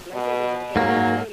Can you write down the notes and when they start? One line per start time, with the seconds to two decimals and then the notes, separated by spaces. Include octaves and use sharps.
0.14 B2
0.76 G#2 F#3 A#3